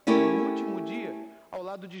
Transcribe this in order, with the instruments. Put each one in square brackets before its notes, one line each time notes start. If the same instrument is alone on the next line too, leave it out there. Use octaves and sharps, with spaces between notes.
[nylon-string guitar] A3 C#4 E4 G4 A4 A#4